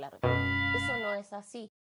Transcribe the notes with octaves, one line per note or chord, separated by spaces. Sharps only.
E1 F#2 B2 F5 B5